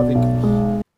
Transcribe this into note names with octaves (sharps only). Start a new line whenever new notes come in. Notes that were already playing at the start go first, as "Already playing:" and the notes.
Already playing: B2 D5
B1
G#3